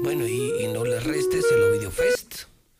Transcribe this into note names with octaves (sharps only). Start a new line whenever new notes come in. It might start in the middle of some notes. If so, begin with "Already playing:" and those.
Already playing: F4
F#4
G#4
A#4
B4
A#4
B4
D#4
F#4
A#4
B4